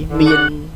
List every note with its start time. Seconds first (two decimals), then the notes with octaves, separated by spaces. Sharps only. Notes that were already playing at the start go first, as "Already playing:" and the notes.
0.09 D3
0.26 C#3 D5 F#5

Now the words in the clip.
មាន